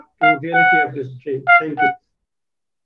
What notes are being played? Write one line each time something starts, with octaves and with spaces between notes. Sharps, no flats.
F5
F#5
F5
F#5